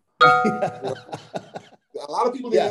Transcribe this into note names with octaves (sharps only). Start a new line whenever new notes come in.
B4 D#5 F#5 D#6 F6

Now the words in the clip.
Yeah. You know? a lot of people they yeah.